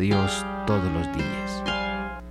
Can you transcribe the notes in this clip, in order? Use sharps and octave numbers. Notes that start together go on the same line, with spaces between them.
G3 G#4 F5 G5
C#4
G3 C5
F5 G#5 C6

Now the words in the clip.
Dios todos los días.